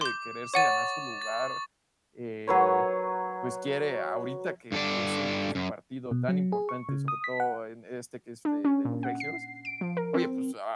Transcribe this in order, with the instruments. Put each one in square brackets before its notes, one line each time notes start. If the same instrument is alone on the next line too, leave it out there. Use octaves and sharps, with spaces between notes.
[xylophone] C6 G6 [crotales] D6
[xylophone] C#5 F#5 D#7 [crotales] C#6 A6
[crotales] A6
[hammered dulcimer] F#3 B4 C#5
[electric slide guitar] G2 A4 D5
F#2
[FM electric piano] B2
F#3
G#4
C#6
C#3
D#6
B6
F#5
[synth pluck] D4
C#4
A#2
F#5
C7
D7
F3
A#4
C4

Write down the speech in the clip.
de quererse ganar su lugar, eh, pues quiere ahorita que, que, es un, que es un partido tan importante, sobre todo en este que es de, de los regios, oye, pues